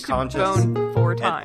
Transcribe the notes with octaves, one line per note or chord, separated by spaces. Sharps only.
C2 D#5
D#4
A#2 A#3 F4
G#4
A#2 A#4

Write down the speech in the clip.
conscious bone four at